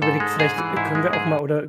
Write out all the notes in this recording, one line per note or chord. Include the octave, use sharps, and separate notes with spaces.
G#2 A4
G#3
G#2 G#4
E3
G#2 E4
G#3
G#2 G#4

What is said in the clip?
überlegt, vielleicht können wir auch mal oder